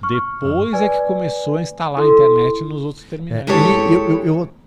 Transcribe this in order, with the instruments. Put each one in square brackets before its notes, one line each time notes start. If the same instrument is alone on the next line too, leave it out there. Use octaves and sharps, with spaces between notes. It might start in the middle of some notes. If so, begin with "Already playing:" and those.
[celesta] C#6 F6
B4 D5 G#5
E4 A4 C6
[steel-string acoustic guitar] G#3 E4 G4 A4 C#5